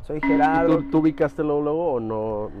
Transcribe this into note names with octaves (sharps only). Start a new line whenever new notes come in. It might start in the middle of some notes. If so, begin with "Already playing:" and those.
C#4